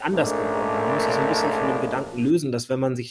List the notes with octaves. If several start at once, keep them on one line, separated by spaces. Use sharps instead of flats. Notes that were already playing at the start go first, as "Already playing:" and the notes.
A#1 G#2 A3 A#3 C#4 D4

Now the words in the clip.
anders geworden. Und man muss sich so ein bisschen von dem Gedanken lösen, dass wenn man sich